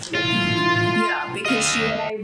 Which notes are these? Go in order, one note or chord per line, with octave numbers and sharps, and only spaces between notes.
F4
D#5 F5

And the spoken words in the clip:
shit. Yeah, because she. Then I